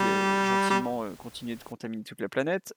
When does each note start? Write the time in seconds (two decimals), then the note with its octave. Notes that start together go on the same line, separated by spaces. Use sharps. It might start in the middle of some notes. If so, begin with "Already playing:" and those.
Already playing: G3
0.70 G3